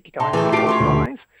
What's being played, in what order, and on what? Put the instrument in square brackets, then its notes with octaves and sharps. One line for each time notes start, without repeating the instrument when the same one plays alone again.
[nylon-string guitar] C3 [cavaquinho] D#4 A5 C6
[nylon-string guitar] E3 [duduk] A3 [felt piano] G#4 [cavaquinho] D5 G5
[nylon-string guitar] F4 G4 [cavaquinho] A5 D6 [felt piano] C7 D7
[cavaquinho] C#5 D5 C6
[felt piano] D2